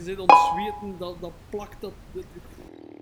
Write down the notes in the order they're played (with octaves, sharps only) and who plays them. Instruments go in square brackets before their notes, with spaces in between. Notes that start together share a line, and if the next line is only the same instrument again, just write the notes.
[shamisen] G#5 B5